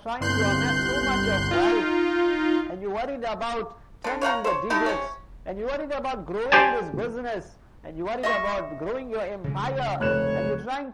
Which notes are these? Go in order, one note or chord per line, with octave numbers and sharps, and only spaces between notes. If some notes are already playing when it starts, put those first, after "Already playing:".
G1 C2 C6 F#6 G6
D#4 F4
D3 D4
C#5 F5 F#5 A#5
C5 C#5
A3 D#4 E4 G4
C3 C#4
G4 C5 D5 G#5 A5
D#5 E5 C#6
C#3 E3 G#3
F1 C#2 C#5 F#6 E7